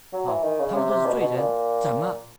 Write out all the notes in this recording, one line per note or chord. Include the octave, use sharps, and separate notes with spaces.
F#3
E3
D#3
C#3
C3
C3
B2
B2
A#2